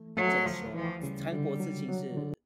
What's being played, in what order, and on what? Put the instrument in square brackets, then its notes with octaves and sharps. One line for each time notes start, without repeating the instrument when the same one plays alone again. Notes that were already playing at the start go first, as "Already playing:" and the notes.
Already playing: [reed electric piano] E3 A3
[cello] F#3 [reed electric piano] A3
[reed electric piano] D2 [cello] F3
[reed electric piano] E3 [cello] F3
[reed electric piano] C#3 [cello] G3
[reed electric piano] D3
F#3
F#3
D3